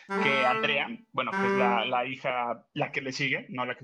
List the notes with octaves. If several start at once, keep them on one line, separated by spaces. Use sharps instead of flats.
G3
A3
G3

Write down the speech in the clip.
que Andrea, bueno, que es la, la hija, la que le sigue, no la que